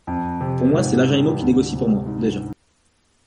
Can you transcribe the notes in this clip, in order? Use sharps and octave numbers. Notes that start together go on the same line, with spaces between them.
F2
C3
G#2
G3
D2
C3
G#2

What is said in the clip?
Pour moi, c'est l'agent IMO qui négocie pour moi, déjà.